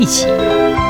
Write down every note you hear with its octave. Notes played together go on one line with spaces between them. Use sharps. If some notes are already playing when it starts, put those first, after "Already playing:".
Already playing: C4
F#3 C5
A4
C4 G#4
G#4